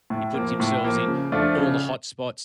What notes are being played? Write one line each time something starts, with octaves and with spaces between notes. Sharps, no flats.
A2
F3 A#3
A2
F3 A#3
C#3
F3 A3 D4 F4
C#3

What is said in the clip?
He puts himself in all the hot spots.